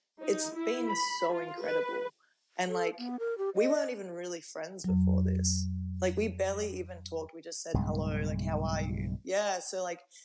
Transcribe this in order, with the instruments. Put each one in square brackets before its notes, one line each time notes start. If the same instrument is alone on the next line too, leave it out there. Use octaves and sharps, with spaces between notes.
[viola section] D#4
E4
B5
F4
B4
[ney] A4
B3
A#4
G4
D#5
[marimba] F2 F#3
[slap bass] B1 G2 C#3 G#3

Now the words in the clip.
It's been so incredible. And like, we weren't even really friends before this. Like, we barely even talked. We just said hello, like, how are you? Yeah. So, like,